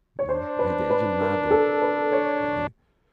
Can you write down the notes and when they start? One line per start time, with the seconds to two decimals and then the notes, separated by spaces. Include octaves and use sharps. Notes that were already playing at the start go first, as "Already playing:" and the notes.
0.19 C#5
0.28 D4 C5
0.59 B4
0.90 B4
1.21 A#4
1.51 A4
1.82 B4
2.12 C#5